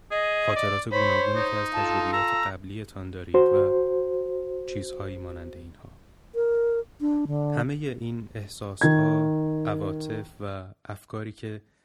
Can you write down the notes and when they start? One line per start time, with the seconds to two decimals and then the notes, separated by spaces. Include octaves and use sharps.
0.11 G#4 D#5
0.56 D5
0.92 C5 C#5 B5
1.36 D#4
1.74 F4 A4 A5
2.13 A#5 E6
3.34 F#4 C5
6.35 A#4
7.00 D4
7.27 D3
8.81 D#3 G#6